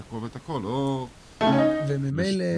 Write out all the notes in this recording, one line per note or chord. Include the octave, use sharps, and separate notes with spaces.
A3
C#3
C#4
D#4